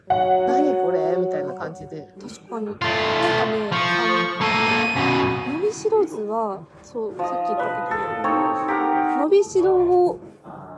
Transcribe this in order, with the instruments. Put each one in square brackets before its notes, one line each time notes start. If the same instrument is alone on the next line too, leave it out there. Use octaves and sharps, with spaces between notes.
[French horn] F#3 [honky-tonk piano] F#5
[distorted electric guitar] A3 F4
[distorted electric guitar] F3 [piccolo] C#6
[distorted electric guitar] A#3 A4 [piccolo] D#7
[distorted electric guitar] F#2 B2
[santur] F3 D#5
B4
A4
C4 D#4 C#5
G4 A#4 F#5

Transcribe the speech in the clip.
何これみたいな感じで。確かに。なんかね、あのー伸びしろ図は、そう、さっき言ったけど、伸びしろを